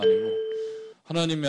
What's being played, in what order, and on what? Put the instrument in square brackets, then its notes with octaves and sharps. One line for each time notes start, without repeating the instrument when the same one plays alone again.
[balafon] A4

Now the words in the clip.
아니고 하나님의